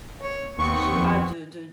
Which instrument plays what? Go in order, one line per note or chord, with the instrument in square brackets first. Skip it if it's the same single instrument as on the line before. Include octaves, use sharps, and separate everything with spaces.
[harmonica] C#5
[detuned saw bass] D#2 [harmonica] B3 C4 [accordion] C#6
[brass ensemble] F2